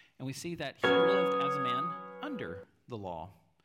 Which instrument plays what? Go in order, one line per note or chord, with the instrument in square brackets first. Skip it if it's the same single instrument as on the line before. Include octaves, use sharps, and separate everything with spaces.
[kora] F#3 [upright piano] C#4 B4 F6 [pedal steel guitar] C#5 G#5 [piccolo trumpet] D#6